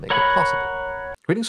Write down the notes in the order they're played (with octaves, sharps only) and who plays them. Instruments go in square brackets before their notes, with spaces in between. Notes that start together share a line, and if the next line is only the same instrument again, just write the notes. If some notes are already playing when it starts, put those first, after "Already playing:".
[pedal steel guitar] A#4 C#5 F#5 B5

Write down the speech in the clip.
make it possible? Greetings